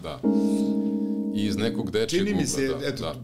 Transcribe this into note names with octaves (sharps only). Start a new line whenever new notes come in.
G#3 A3 C#4 D#4 A#4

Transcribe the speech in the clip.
Da. I iz nekog dečeg Čini mi se, da, eto, da.